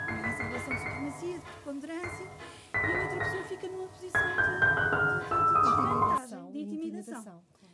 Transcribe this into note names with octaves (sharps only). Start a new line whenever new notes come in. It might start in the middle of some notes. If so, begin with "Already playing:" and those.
Already playing: G#6
C7
B6
C7
C7
C#7
C7
C7
B6
A#6
B6
A#6
G#6
G6
G6
F#6
F6
E6
D#6
D6
C#6
C6
C6